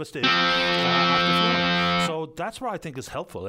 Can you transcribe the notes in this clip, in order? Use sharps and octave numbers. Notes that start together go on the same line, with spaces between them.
F3 C4